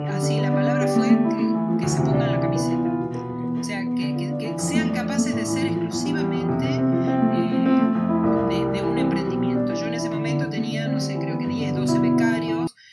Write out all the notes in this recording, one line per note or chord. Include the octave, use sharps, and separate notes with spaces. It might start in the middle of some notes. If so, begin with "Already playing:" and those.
Already playing: D3
G3
D3
B3
D4
D4
G4
A3
A3
E4
A3
E3
F3
D2
C3
D4
E3
E3
B3
F4
F4
B2
B3
E2
B3
B3
B3
B3
D3
F4
D4
E3
F2
A3
D4
D4
A3
A2
E3
F3
F3
E2
G3
G3
F2
C3
C3
C4
F3
C4
A3
F3
C4
C4
A3
F2
E4
C2
C2
G3
G3
E3
C4
G3
B2
G3
D4
E3
D4
E4
D3
D3
D3
A3
D3
C4
G3
E3
B3
G2
D3
B2
E4
B3
E4
E3
E3